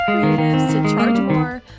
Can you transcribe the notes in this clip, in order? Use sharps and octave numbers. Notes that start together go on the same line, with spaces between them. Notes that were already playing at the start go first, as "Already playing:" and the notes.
Already playing: F5
G#3
D#3
D#3
C4
D#3
G#3
A#3
G3
D#3